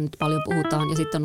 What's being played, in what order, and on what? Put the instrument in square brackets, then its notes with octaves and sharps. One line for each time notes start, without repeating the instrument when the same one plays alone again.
[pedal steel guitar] D#5
G4
E4
C#6
A4